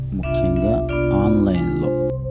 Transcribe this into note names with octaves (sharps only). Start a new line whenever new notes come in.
B3 D4 F4 E5
E5
B3 D4 F4 D5
G#3 D4 F4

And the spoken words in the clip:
ముఖ్యంగా ఆన్లైన్లో.